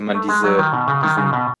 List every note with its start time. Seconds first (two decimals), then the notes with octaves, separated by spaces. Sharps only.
0.14 A3
0.29 G#3
0.44 F#3
0.59 D#3
0.73 B2
0.88 C#3
1.03 D#3
1.17 C#3
1.33 B2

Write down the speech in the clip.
man diese, diesen